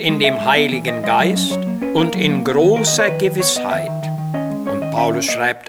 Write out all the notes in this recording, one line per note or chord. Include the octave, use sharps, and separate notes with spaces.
G#3
G#3 E5
G#3
B3
E3
E3 D#5
G#3 D#5
F#3
C#4
F#3 C#5
A#3
C#4 B4
A#3 A#4
F#3
A#3
B3
D#3
D#3 A#4
D#5
B3
C#5
D#3 B4
D#3
B3 C#5
B3 D#5
D#3 E5
D#3
D#3
D#3
C#4 D#5
G#3
C#4 C#5
D#3 D#5
C#4 E5
C#4
A#3 D#5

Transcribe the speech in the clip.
in dem Heiligen Geist und in großer Gewissheit. Und Paulus schreibt